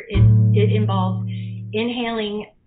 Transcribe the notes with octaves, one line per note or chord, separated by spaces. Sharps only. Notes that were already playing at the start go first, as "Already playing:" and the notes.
A2 F#3